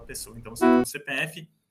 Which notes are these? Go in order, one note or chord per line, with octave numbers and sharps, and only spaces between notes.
B3 E4 F#4